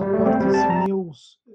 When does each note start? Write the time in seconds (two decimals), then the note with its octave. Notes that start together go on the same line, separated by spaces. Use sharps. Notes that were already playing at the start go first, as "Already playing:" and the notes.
0.01 G3
0.14 A3
0.26 C4
0.41 G3
0.54 A5
0.70 A#5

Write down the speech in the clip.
aportes meus